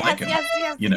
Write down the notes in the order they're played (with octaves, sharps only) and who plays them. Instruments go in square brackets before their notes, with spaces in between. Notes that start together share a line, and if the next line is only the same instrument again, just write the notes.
[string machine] E5